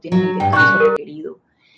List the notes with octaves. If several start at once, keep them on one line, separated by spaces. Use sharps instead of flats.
F#3
G2 G5
A#2 C#3 C#6 F#6
G3
A#4